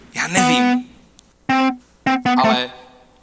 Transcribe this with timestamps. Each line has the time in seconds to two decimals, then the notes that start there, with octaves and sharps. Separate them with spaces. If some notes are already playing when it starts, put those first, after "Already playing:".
0.37 B3
1.50 C4
2.07 C4
2.26 B3
2.44 A3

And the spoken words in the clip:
Já nevím. Ale